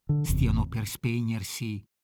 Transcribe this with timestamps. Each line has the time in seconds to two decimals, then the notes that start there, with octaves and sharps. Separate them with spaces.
0.09 D3
0.28 F#1 E2 C3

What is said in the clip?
stiano per spegnersi